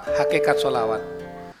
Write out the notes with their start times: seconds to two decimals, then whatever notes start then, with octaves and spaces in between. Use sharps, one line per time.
0.07 D3 D5
0.30 D3
0.53 A#3
0.75 F2
0.97 G4
1.19 F3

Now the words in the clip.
hakikat solawat.